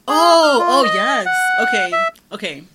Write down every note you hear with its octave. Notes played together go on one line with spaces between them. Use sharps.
G#4
F6
F4
D#5
F#5
E5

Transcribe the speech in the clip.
Oh, oh yes. Okay, okay.